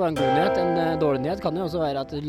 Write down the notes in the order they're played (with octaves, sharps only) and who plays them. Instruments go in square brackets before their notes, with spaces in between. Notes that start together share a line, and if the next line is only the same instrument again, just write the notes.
[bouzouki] C4 E4 A#4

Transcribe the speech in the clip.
å være en god nyhet. En uh, dårlig nyhet kan jo også være at du